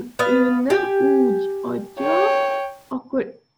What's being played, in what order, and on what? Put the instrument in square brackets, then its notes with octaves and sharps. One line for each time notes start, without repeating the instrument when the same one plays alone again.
[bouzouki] B3 B4 F5
G4 G#5
[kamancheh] C#5 G5